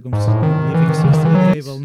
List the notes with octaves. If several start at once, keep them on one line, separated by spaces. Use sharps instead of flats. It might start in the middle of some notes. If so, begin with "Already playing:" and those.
G#2
A2
D#3
E3
D#3
C#3
D#3
E3
F#3